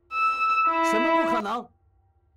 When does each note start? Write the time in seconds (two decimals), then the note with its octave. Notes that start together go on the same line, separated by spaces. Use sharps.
0.13 E6
0.68 E4